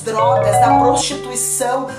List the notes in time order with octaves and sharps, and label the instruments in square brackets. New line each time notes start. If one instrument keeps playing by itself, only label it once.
[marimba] A#2 [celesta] C#5
[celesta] D#5
[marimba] A#2
[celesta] F#5
[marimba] C#4
[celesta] G#5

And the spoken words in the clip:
drogas, da prostituição